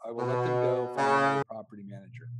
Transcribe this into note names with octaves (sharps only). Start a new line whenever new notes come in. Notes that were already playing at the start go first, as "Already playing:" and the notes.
B2
C#3